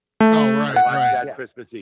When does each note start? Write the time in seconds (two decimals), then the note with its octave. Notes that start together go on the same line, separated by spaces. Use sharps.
0.20 A3
0.76 F#5